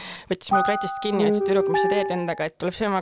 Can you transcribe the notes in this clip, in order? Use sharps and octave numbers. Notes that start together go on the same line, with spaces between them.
G5 D#6 F#6
G#3
G4
G#5 A6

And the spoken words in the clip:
võttis mul kratist kinni ja ütles, et tüdruk, mis sa teed endaga, et tuleb sööma